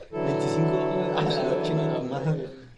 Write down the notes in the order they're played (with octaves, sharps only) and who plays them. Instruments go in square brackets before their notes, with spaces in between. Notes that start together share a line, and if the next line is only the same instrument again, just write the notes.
[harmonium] D3 E3 F#3 E4 A4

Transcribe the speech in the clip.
25 dólares, A la madre.